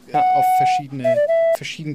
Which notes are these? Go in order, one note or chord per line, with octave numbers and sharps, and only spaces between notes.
F#5
E5
D5
E5